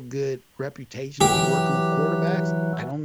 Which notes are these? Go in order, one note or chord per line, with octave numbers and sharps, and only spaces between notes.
E3 F#3 G4